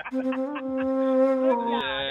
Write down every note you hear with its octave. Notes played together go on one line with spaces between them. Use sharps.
C4
C4
C4
D4
C4
A#3